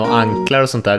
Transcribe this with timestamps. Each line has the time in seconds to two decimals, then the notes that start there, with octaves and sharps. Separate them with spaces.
0.04 A#3 A#4
0.30 F#3